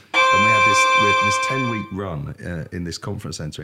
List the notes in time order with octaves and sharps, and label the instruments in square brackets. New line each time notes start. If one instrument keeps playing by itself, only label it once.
[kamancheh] C5 D6